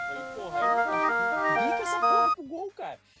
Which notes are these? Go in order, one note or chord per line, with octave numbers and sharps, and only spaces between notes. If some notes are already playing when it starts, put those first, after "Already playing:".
Already playing: F5
C4
F4
F5
A#3 D#5
F5
D#4 G4
G5
D#5
A#3 F5
D#4 G4
A#5
A#3 G5
G5
F4
C6
A#3 D#6